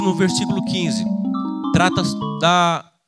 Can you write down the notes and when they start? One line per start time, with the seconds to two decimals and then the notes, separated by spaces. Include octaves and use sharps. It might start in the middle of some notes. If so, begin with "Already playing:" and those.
Already playing: E4 G#5 A#5
0.09 G3
0.29 B3
0.49 A3
0.67 F#3
0.86 A3
1.06 G3
1.25 C4
1.34 D6 E6
1.45 D#4
1.64 C#4 C6 D6
1.83 E4
1.92 C6 D6
2.02 G#3
2.21 D3 B5 C#6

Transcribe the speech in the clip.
no versículo 15, trata da